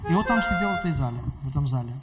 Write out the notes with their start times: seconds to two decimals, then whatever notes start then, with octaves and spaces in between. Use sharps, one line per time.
0.05 G#4
0.15 A5
0.26 C5
0.36 F5